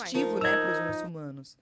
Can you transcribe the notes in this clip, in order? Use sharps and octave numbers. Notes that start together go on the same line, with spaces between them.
F3 D#4 A#4
D#4 A#5 E6 G#6